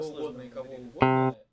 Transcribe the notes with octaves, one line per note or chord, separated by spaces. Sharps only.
C3